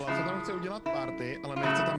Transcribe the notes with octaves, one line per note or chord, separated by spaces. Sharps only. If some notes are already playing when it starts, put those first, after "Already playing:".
C#3 F3 G#3 E4
E4
F4
C#3 F#3 A3 E4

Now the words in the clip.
Laco tam chce udělat party, ale nechce tam